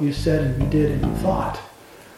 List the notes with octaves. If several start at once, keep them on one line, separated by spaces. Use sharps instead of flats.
G1
G1
A1